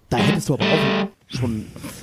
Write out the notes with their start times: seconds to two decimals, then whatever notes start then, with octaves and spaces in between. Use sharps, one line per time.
0.19 F#3 G#3
0.62 G3 A3